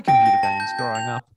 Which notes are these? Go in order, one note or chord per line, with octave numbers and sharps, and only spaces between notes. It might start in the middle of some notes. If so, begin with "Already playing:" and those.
G5 A#6
A#6
A5
G6
G6
F7